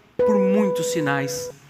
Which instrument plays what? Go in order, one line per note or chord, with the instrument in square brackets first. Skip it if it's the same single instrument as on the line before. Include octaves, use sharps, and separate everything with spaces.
[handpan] B4